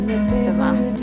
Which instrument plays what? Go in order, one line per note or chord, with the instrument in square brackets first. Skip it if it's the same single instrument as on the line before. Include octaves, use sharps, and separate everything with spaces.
[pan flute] G#3